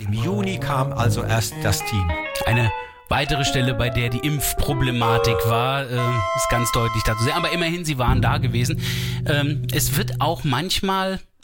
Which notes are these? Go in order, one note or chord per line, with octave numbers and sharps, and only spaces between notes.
A#2
C#3
G#1
D#3
G#4
D#4
C#5
A5
B4
E7
F5
C#4
E5
G4
F5
G4
E4
A#4 C#5 G5 C6 C#6 D#6
E5 C6
G#1 B2 F3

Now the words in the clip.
Im Juni kam also erst das Team. Eine weitere Stelle, bei der die Impfproblematik war, äh, ist ganz deutlich dazu sehen. Aber immerhin, Sie waren da gewesen. Ähm, es wird auch manchmal